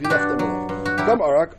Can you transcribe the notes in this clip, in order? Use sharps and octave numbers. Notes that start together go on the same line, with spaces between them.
G4
G2 D4 F#4
F#3
G2
F#4
F#3 E4 G4